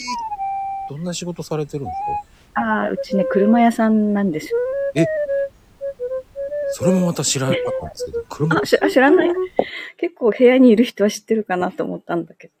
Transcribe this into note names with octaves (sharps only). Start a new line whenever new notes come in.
B5
A#5
A5
G#5
G5
F#5
G5
G#5
G#5
A5
D#5
C#5
C5
A#4
B4
C5
C#5
E5
D#5
D5
C#5
C#5
B4
C5
C#5
D5
C#5
C5
C#5
C5
B4
C5
B4
A#4
A4
G#4
G4
F#4
F4
F#4